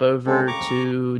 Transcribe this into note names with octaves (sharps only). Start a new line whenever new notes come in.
C#3 G#3 C4 A4
A#5 C#6 D6